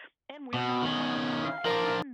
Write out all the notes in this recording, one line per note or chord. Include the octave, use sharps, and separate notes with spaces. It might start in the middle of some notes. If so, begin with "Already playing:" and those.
B2 B3
D#3 C#4
F5
F3 D4 A#4